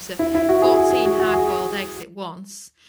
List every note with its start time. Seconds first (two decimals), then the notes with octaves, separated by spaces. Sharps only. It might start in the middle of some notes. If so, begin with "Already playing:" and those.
0.19 E4
0.35 E4
0.49 F#4
0.62 G#4
0.77 G#4
0.91 G#4
1.06 F#4
1.20 F#4
1.33 G#4